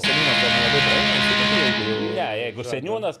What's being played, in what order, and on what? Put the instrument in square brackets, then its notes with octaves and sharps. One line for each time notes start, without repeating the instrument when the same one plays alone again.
[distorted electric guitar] G#3 F4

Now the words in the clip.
seniūnas gal nelabai praeina į sudėtį, jeigu jau... Ne, jeigu seniūnas